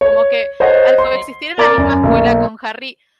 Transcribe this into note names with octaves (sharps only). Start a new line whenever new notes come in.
C#5
C5 C#5 D#5 F#5
C6
A#4 D5 A#5 D6 A6
F#2
B1 A#3